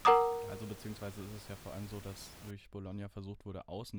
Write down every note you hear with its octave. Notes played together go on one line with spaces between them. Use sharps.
A#4 F#5 A#5 D6 D#6